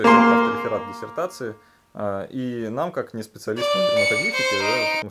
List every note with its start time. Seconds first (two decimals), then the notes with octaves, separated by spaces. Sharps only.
0.04 A#3 C6
3.57 D5
3.98 C#7
4.34 C5
4.63 D#4 D7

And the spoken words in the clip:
есть это автореферат диссертации, э, и нам, как не специалистам в дерматоглифике, да, потому